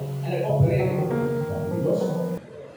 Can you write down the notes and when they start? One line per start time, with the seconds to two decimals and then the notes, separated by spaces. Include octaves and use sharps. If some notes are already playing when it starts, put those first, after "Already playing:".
Already playing: C#3 F#3
0.49 C#3
0.79 F#3
0.89 F3
0.98 D#3 F#3
1.10 C#3 A#3
1.25 A#3
1.41 D#3
1.55 D#3
1.71 F3
2.01 F#3 B3
2.09 D#3
2.16 F3